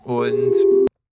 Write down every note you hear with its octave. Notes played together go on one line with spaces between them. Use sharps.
G#4
G4
G4
F4
C4